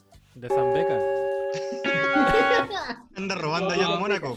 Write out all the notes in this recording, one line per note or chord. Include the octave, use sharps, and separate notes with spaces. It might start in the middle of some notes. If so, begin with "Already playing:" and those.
G4 C#5 G#5
C#4
G5 F#6